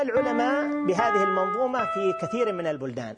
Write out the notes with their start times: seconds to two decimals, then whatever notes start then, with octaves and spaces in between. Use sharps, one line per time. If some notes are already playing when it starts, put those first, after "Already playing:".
0.17 D4
0.99 G#4
1.79 E5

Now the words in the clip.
العلماء بهذه المنظومة في كثير من البلدان